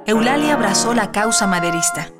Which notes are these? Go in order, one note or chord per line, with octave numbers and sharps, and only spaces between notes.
A#2 D#3 F#3 A#3
F5 C6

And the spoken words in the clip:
Eulalia abrazó la causa maderista.